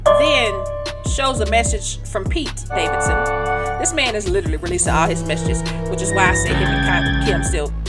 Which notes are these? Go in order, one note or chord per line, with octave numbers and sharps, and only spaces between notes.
D5 D#5 C6 D6
F2 D5 F#5
E3
A#4
G2 F#3 A#6
C#2 G5 G#6 A6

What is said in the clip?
then shows a message from Pete Davidson. This man is literally releasing all his messages, which is why I said him and Kim still